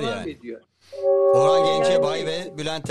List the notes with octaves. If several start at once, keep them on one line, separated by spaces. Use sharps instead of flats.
G4 C#5